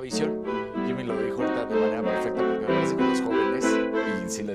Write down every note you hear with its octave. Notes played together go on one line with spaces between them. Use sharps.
F#3 A3 D#4
A3 E4 G4 B4
G3 B3 E4
G3 C4 E4 G4
C4 D#4 F#4
A3 D#4 A4 C5
F#3 C4 D#4
A3 C4 F#4
E3 G3 C4 E4 G4
C4 F#4 B4
C4 E4 G4 B4
A3 C4 E4 B4
A3 E4 A4 C5